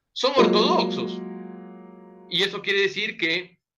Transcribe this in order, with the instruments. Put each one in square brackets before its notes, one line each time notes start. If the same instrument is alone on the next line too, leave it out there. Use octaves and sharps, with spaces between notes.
[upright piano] F#3 G#3 A#3 F4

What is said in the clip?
son ortodoxos. Y eso quiere decir que